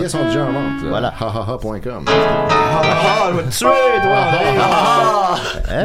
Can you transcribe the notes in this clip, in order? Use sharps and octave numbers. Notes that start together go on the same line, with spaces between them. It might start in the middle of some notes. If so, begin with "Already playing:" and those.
E4
C#4
C#3 E3 G#3 A3 B3 C#4
F#3 D#4 F#4 A4 D#5
D#3 G4 G5
D5 F#5
F4 D#5 G5 C#6
F#4 D5 E5